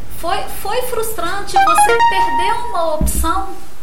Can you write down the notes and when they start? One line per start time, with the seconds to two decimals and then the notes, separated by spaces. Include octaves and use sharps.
1.56 G5
1.67 D#6
1.78 G#5
1.89 A#4
2.00 A#5